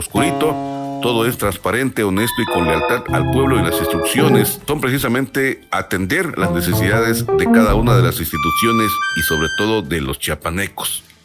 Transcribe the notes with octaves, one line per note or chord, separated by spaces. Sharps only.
C#3
B5 A6
F4 B4 D#5 A5 D#6
E2 C3 E4 G#5
E4 G#4 C#5 D6
C3 F#3 G#3 G4 G#4
F3
A2
A#2
G4
A#3
F1
B2
D6
G6